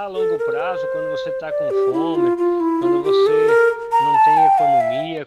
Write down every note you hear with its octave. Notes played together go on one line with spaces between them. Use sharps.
A4
A#4
C5
D5
G4
E4
F4
F4
E4
F4
G4
A4
A#4
A#5
A5
G5
F5
E5